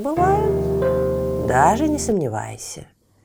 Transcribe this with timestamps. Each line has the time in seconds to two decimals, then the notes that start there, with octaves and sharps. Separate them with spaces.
0.16 F1 D#2
0.82 C5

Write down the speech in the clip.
бывают. Даже не сомневайся.